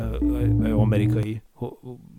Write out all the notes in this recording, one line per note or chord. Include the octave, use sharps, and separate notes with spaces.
A#1
D4
A2
A3
A#2
D#4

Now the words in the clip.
amerikai